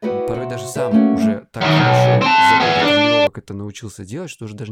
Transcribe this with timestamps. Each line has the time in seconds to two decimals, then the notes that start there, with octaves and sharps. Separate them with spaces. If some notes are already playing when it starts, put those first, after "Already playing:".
0.02 E4 F#4 G4 B4 D5 D#5
0.34 C3 C4 F#4
0.75 G4 B4 E5
0.91 A3 A#3 C#4 F#4
1.18 G3 A3 G#5
1.61 F#2 D#3
1.78 B1
2.22 C4 A5
2.60 B3 G#4
2.83 D4 D5